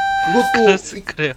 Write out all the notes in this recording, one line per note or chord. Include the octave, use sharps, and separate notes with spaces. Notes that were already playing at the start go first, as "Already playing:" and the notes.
Already playing: G5